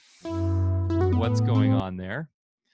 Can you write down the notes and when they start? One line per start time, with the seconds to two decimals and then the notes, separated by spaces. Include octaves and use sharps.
0.25 F#2 E4
0.90 F#2 E4
1.01 F#4
1.13 B3
1.23 A2 B3
1.55 C4